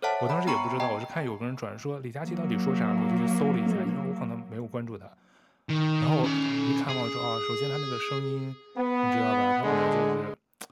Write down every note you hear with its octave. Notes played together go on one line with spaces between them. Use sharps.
A4 C5 C#5 E5 F#5 A5
B5
B3 G5 A#5 B5 C#6 C#7
D#5 G5 A5
F#3 A#3
D#3
C#4 B5
G#4
B3
D3 G#3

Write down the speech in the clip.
我当时也不知道，我是看有个人转说李佳琦到底说啥了，我就去搜了一下，因为我可能没有关注他，然后一看嘛，我说啊，首先他那个声音，你知道吧，他本来就是